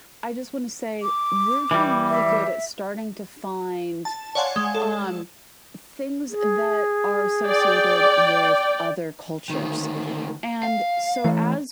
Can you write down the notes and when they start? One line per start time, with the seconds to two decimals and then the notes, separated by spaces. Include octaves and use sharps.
1.03 D6
1.71 E3 G3
2.09 E5
4.05 A5
4.35 C#5 D5 F5 F#5 G#5 C6
4.56 G#3
4.75 A4
6.30 G#4
7.43 D5 G5
9.50 D2 D#3
10.63 F5
11.24 E3 A3